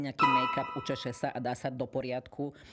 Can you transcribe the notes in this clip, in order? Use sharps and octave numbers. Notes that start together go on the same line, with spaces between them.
B5 D#6 E6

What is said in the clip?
nejaký make-up, učeše sa a dá sa do poriadku.